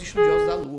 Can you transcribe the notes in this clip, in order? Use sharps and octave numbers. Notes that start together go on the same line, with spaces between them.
G#4